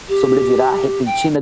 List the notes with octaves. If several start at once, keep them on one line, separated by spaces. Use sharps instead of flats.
G4
G5